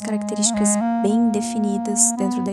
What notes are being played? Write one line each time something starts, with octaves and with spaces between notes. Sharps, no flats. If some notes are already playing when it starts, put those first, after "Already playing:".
Already playing: G#3
A#3
G#3
A#3
A#3
B3